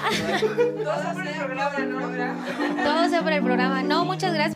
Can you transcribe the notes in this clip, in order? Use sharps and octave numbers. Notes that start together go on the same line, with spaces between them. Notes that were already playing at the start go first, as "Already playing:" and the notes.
Already playing: D3
G#3 D#4 G#4 B4
D3
G#3 D#4 G#4 B4
D#3
F#3 D4
D#3
F#3 D4
F3
B3 D4 G#4
F3
B3 D4 G#4
B3
D4 F4
B3
D4 F4
F#3
A#3 D4 F#4
F#3
A#3 D4 F#4
D#3
G#3 D#4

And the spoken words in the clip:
Todo por el programa, ¿no? Todo sea por el programa. No, muchas gracias